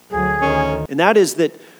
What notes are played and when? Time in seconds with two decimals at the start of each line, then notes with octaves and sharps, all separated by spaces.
0.11 D2 F#3 G#4
0.42 D2 D#3 C#4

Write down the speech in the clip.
And that is that